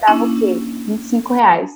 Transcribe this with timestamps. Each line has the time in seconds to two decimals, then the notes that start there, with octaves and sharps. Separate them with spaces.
0.08 A#3 C#4 D4 E4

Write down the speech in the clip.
dava o quê? 25 reais.